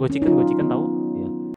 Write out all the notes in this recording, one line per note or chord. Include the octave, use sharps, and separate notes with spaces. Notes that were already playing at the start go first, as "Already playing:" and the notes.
Already playing: D#3
C#4
D#4
F#3 F4
B3